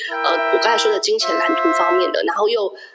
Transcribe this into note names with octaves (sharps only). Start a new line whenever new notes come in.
E4 A#4 E5 G5
F4 C5 E5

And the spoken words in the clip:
呃我刚才说的金钱蓝图方面的，然后又